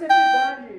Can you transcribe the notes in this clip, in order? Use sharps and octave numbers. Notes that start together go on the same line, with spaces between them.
G5